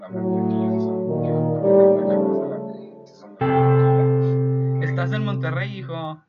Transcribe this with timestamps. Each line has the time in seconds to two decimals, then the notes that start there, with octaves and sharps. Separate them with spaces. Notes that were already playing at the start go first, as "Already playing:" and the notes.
0.11 A2 F#3
1.07 A#2 D#3
1.60 A2 G3 D#4 C#5 D5
2.01 C#3 F3 G3 A3
3.41 C3 A4 G5